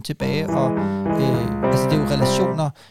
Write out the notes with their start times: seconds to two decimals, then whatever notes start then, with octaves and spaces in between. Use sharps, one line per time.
0.20 G2
0.48 E3 G#3
0.77 G2
1.06 E3 G#3
1.34 C#2
1.63 C3 G3 C4
1.91 C#2
2.20 C3 G3 C4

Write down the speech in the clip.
tilbage og øh, altså det er jo relationer,